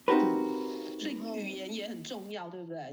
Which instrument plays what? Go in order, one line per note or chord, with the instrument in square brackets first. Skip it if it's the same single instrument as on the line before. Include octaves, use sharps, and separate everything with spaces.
[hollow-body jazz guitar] C4 D#4 F#4 G4 A#4 B4